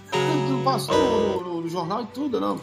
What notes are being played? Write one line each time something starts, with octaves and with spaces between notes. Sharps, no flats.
C#3 F#3 G#4 A#5
C2 F#2 D#4 B4